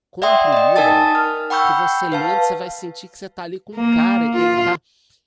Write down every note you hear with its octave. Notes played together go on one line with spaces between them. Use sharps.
D5 E5 F#5 G5 C6 D#6
D#5 G5
D#4 A#4 G#5 A5 D#6 A6
F6
F#5 G5 B5 C#6 E6 G6
B4 F5 A5
A#3
F4